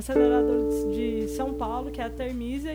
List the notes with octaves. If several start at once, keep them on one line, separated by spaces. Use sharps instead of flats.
D4 A4